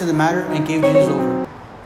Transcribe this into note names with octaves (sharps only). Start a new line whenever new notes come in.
D#4
F#3
D#4
D#4
C4 C#5
C#5
F#3
D#4
C4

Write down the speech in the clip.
in the matter and gave Jesus over.